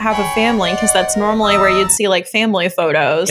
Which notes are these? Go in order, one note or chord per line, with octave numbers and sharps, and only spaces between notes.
C#5 G5 G#5 B5
D5 D#5 F#5 C6
A#4
E2 D#5 A5 A#5 E6